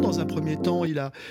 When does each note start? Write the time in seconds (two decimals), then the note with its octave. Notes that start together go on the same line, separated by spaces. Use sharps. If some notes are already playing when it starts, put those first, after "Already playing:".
Already playing: G2 F3 C4 F4 A4
0.60 F3 C4 F4 A4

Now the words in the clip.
Dans un premier temps, il a